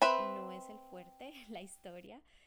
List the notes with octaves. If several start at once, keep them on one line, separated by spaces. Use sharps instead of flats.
C4 B4 E5 B5